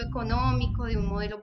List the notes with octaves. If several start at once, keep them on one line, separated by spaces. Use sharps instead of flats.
C3
A#2
G#2
F3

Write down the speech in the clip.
económico, de un modelo